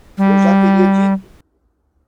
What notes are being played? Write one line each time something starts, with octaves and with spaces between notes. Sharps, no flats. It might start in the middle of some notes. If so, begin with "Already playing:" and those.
G3